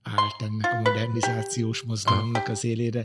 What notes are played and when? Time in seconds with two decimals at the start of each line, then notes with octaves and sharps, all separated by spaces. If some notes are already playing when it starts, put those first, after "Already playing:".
0.18 C6
0.64 F4
0.86 B4
1.23 G4
2.07 C6
2.35 G4